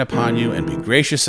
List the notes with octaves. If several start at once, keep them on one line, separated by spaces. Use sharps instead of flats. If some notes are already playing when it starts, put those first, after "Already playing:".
C3 D#3 E3 G#3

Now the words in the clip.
upon you and be gracious